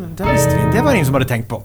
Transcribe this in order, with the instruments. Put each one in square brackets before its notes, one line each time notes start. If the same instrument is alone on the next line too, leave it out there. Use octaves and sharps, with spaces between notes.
[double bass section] F1 E2 [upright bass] G2 C3 [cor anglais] D#4 [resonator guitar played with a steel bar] G#4 A4 D5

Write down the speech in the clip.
det, visste vi. Det var det ingen som hadde tenkt på.